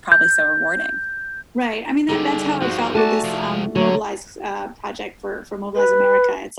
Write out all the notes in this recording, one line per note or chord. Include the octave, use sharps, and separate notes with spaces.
G6
G2 D3 D#4 G#4 A4
G2 F3 F#4 C5
A3 F#4 A4 D5 G#5 A5
C3 F3
D3 F#3
B4